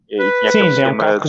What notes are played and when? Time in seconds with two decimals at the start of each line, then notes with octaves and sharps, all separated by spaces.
0.19 B4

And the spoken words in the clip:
E tinha Sim, é um carro de...